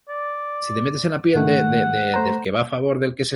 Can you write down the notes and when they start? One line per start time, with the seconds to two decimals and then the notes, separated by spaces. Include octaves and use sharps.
0.09 D5
1.34 G#2 D#3 A3 F#5
2.14 A3 C5 A#5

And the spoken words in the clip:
Si te metes en la piel de, del que va a favor del que se